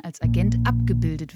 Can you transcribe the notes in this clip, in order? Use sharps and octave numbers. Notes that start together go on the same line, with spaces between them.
A#1 A#2